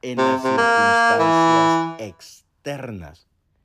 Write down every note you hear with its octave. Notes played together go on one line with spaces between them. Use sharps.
C3
C3
A#3
E3